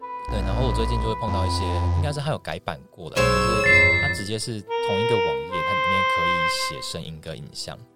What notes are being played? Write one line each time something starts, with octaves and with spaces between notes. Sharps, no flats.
B4
A#1
F2
B1 G#3 C5 C#5 E6
G1 F2 A6 C7
A#4
C5